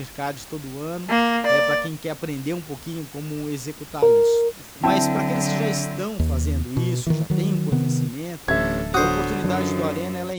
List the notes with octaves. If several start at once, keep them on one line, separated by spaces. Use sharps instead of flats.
A#3
D5
A#4
D3 F#3 C4 E4 G5 A5
D#2
B2
D#3 E3
D#3 F#3
C3 D#3 B3
D1 A1 D4 A4 E5 G#6
D3 F#3 B3 F#4 C5 D#6
F#2 F3 F#3 D4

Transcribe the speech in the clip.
IRCAD todo ano, é para quem quer aprender um pouquinho como executar isso. Mas para aqueles que já estão fazendo isso, já têm um conhecimento, é, a oportunidade do Arena ela é